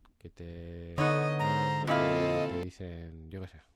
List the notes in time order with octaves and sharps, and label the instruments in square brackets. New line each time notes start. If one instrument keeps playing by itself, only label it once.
[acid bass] D3 [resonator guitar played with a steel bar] B3 D#4 C#5 [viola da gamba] D#5
[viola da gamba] G#2 C5 [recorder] A#5
[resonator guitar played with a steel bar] A#2 E4 F5 [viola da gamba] C4 F4 A4 [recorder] D#5